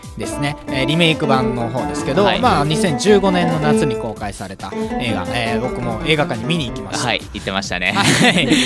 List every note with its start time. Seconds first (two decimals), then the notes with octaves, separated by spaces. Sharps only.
0.23 E4
0.32 D4
0.68 D4
0.80 E4
0.93 D4
1.05 C4
1.23 A3
1.36 A3
1.42 G3
1.60 E3
1.79 D3
1.89 D3
1.97 E3
2.07 F3
2.15 E3
2.34 F3
2.52 G3
2.71 A3
2.89 B3
3.07 B3
3.26 D4
3.33 C4
3.41 B3
3.48 C4
3.62 A3
4.72 A3
4.90 B3
5.09 C4
5.27 C4
5.46 A3
5.64 G3
5.82 F3
6.00 E3
6.19 F3
6.43 B2
6.68 C3
6.92 D3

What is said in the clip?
ですね、はい、えー、リメイク版の方ですけど、はい、まあ2015年の夏に公開された映画、うん、えー、僕も映画館に見に行きました。はい。行ってましたね、はい。